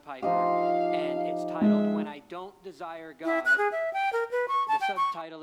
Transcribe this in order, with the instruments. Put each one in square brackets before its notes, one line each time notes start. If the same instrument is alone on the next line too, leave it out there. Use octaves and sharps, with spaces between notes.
[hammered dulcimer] F3 D#4 G4 [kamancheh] F5
[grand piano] G#3 [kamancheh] E5
[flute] E4
F#6
G#4
E5
G5
A#4
B4
C#6
A5
G5
C#6